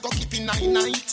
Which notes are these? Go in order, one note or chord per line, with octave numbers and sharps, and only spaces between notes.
C#2
F#4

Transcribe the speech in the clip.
go keep in nine night.